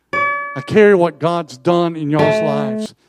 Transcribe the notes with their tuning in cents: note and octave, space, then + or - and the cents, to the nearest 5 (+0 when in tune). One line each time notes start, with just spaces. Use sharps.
D5 -45
A3 -30